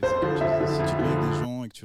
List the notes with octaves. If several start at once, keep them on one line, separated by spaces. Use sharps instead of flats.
F2 C5
D3 F3
F2 E5
D3 F3
F2
D3 F3
F2